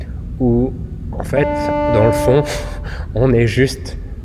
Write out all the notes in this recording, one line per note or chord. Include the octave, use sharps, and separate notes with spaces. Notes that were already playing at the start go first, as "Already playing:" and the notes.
D4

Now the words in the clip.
ou en fait, dans le fond, on est juste